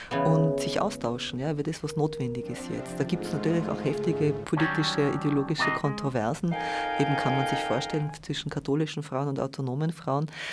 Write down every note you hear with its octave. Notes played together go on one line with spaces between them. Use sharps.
C#3 E3 B3
A#4
F3 C4 D4
C3
G#2 G#3 A3 F4
G#2 C#3 A3 G#4
D#3 F#3 G3 A3 C#4 D4
C2 C3 E3 D#5
G#3
F2 D#4 A#4 F5 G5 G#5